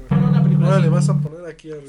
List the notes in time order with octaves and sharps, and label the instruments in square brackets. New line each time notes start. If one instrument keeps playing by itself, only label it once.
[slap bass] D3 E3 F#3